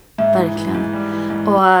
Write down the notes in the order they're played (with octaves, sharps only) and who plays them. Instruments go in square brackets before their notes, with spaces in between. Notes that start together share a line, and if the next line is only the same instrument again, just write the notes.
[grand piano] G#2 [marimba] E5
[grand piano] E3
E3
G#2
G3
E3
G#2